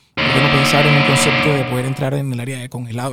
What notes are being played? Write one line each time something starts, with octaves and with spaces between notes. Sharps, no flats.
D#2 D3